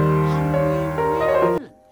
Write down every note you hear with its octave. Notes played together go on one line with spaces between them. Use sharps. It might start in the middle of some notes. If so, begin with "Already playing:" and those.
Already playing: D#2 D#3 G3 C5
C#5
A#4
D#5
C#5
C5
F3 A#4